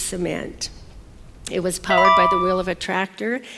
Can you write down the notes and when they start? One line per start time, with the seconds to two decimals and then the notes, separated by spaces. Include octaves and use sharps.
1.90 E5
1.98 B5
2.05 D6